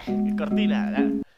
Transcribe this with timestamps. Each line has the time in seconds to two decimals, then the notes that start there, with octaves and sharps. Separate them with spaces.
0.07 G#3 B3 F#4
0.51 G#3 B3 F#4
0.94 A3 C#4 G#4